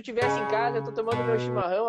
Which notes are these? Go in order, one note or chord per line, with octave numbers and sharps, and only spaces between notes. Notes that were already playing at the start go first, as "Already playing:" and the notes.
C#3
B2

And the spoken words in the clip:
estivesse em casa, eu tô tomando meu chimarrão